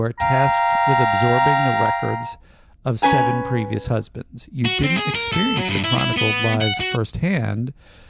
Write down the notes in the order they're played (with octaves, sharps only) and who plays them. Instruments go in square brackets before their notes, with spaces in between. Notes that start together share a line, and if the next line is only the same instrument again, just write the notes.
[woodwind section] F5 G5 A#5
[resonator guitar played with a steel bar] C#4 B4 G#5 A#5
[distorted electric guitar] F#4
C4
G#4
A#4
A4
F#3
G2
E4
E4
B3
F#5
F#4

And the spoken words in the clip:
are tasked with absorbing the records of seven previous husbands. You didn't experience the chronicled lives firsthand,